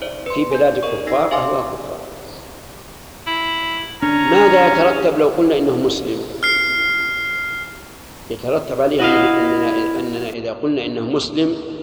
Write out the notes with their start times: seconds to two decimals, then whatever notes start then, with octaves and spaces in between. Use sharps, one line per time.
0.02 C5 D5
0.26 B4 C6
0.51 G#5 G6
0.83 A#4 D#5 C#6
1.07 D#4 A#6 C7
1.31 C5 E5 F5 G#5 C6 D6
3.27 E4
4.03 C#4 D4 A#5
6.43 F6 C7
9.00 E4 F#4 D#5 F5